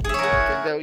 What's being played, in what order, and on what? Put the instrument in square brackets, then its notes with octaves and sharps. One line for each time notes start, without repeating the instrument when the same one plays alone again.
[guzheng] G#4
E5
C#5
A#4
F#5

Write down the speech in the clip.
Entendeu?